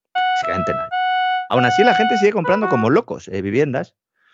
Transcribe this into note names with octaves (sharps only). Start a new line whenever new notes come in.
F#5
E5
F#5
F#5
B4
F#4